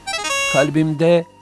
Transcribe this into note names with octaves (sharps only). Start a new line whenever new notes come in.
G5
E5
G#4
D#4
C#5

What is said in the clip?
kalbimde